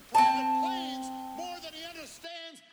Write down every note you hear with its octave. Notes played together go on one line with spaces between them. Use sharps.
C4 A5